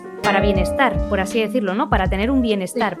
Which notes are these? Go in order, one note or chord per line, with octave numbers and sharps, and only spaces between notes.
G#3 D4 G#4 D5 D#5 F5 D#6